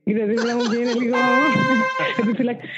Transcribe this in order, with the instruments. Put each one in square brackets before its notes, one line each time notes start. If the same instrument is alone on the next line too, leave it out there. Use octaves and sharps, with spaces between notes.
[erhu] C5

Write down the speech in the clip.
Είναι δίπλα μου και είναι λίγο επιφυλακτή.